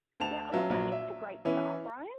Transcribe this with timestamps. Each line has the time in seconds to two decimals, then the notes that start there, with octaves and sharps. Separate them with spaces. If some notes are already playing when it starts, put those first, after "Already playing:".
0.20 D2 A5 F7
0.52 F#3 B3 C#4 F4 E5
0.70 A#1 F#3
0.92 E5
1.45 E3 B3 C#4 E4